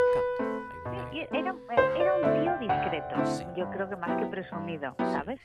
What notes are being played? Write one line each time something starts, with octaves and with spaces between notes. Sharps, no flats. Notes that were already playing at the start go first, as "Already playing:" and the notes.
Already playing: B4
A3 C4
B2
A3 C4
D2 C5
D5
D3 A3 C4 E4 E5
G5
D2 F#5
D3 A3 C4 E4
G2
F#3 B3 E4 G4
G2
F#3 B3 E4 G4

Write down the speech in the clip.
Kant. Ahí Sí, donde... y era, eh, era un tío discreto, yo creo que más que presumido, ¿sabes?